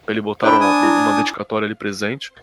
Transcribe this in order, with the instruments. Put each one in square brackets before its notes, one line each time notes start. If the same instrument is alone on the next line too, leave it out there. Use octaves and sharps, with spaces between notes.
[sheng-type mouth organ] D4 E4 G5 [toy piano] C5 A#5 B5
[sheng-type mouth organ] D4 G#5 D#6
[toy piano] E4